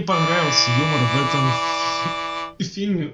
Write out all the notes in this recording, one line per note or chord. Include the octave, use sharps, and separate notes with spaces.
E3 D5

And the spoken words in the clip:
понравился юмор в этом фильме,